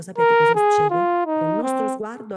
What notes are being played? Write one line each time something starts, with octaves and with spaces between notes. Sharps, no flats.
A#4
G#4
F4
D#4
C4